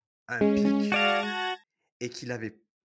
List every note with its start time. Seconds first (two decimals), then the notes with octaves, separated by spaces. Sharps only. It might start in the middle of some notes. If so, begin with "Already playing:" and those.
0.41 G#3 C#4
0.65 C#4
0.92 F#4 D5 F5 A5 G#6 A#6
1.23 F#4